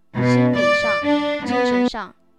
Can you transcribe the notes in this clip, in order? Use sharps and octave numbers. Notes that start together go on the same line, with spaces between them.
B2
D5
D4
B3